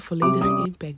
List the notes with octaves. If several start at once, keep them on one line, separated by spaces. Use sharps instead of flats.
C3 D6
G3 D#6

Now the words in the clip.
volledige impact